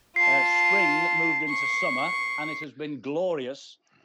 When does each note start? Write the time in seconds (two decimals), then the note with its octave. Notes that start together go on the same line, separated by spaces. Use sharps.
0.16 F4 A5 C7
1.49 C#6